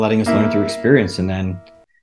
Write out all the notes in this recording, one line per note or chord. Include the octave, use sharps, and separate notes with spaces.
A#3 E4 E5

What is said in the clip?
letting us learn through experience, and then